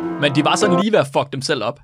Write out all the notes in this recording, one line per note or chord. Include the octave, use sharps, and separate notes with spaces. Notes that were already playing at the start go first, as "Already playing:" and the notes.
Already playing: F2 E3
C3 F3 C4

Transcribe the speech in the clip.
Men de var sådan lige ved at fuck dem selv op.